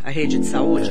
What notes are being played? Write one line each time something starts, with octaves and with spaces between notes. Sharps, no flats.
F1
A1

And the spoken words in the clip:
A rede de saúde?